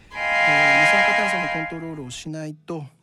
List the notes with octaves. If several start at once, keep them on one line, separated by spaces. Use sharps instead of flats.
D#5 F5 G5 G#5 B5 C6